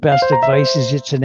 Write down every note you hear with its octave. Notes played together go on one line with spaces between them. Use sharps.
F5
C5
A#5
E5
C5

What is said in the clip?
best advice is it's an